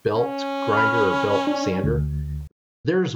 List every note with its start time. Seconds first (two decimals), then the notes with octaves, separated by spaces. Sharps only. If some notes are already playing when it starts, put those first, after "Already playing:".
0.16 C#4
0.73 B5 F6
1.47 D4
1.84 D2